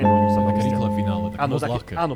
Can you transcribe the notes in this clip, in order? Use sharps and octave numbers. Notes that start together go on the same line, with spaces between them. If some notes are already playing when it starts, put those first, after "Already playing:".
G2 G#3 C5 A5